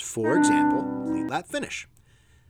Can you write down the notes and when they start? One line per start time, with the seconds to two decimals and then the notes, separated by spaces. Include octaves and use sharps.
0.23 D#4
0.33 B2 G3 C4 D4
1.04 D#4